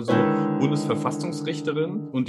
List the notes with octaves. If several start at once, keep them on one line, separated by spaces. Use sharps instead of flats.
D3 D#3 G#3 E4 B4 C#5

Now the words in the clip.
so Bundesverfassungsrichterin und